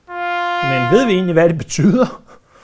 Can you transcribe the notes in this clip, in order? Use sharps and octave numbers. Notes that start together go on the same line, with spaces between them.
F4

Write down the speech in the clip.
Men ved vi egentlig, hvad det betyder?